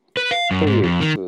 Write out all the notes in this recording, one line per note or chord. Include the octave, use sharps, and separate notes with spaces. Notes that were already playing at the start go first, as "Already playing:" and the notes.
B4
F5
F#2
G#2
F2
D#3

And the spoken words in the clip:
という